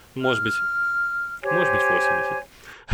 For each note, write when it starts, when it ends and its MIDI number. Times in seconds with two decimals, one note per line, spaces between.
0.20 1.32 89
1.43 2.37 67
1.43 2.37 72
1.43 2.37 73
1.43 2.37 80